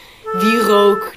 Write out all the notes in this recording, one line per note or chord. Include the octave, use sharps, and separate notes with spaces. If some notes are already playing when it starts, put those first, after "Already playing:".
A4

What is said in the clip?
wierook,